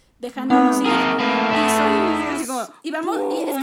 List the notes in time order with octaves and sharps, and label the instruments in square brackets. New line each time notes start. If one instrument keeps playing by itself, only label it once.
[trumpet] B3 [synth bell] C4 D#4 F#5
[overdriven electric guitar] A#3 G#4 [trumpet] A#4
[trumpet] A3 [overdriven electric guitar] A#3 B4
[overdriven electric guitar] E4 G#4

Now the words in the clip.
dejándonos Wow. ir. Y somos. sí, así como, y vamos, y es ¡pum!